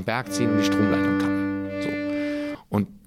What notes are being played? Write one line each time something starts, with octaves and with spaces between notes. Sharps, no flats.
G2 D4
D4